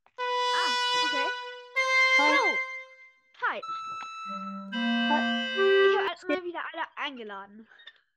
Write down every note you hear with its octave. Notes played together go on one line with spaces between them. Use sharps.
B4
C5 C7
E6
G3
A#3 C5 B5
G4